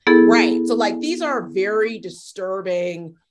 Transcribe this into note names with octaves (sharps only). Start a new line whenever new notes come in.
B3 E4 G#4 A4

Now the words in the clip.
Right. So, like, these are very disturbing